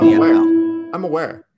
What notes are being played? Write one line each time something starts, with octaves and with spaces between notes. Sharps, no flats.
E4